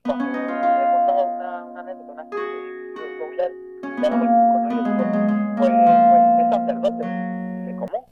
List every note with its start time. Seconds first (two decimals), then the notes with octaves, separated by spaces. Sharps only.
0.05 B3
0.20 C#4
0.34 D#4
0.48 F4
0.63 F4
2.32 G#4
2.37 F#4
2.96 F#4
3.83 C#4
3.97 B3
4.11 A#3
4.70 B3
4.85 G#3
4.99 F#3
5.13 G#3
5.28 G#3
5.57 A#3
5.86 F3
7.02 F#3